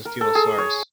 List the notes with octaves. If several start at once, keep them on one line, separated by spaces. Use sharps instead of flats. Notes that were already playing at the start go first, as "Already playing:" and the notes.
A#4
A4
G#4
C#5